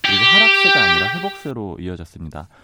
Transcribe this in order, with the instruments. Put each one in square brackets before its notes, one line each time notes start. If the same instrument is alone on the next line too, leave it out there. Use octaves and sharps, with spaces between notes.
[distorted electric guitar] G4